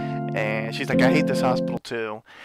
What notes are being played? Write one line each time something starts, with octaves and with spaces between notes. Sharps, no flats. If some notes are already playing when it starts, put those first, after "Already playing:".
Already playing: D3 A3 C4 F4 F5
F3 A3 C4 C5